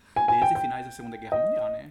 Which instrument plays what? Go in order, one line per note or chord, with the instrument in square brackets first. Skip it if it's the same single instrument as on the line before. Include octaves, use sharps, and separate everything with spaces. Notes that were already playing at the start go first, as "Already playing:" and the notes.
[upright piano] G#5
G#5
G5
G5
D#5